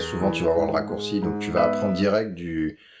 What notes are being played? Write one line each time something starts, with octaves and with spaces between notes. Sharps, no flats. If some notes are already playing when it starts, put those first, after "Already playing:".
Already playing: E2 G#4
E3
G#2
G#3
G#2
B3 B4 E5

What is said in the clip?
Souvent, tu vas avoir le raccourci, donc tu vas apprendre direct du